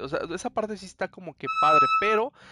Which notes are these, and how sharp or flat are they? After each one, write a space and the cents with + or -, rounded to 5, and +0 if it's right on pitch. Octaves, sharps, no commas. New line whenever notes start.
E6 -15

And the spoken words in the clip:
O sea, esa parte sí está como que padre. Pero